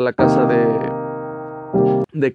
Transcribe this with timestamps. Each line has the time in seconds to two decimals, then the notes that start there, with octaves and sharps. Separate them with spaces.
0.18 C3 D#3 A#3 D#4
1.73 C3 D#3 G3 A#3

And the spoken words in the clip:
la casa de, de